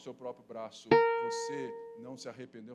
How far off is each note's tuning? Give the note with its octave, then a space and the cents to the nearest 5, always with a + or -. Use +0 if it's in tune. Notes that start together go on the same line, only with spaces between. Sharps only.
A#4 -15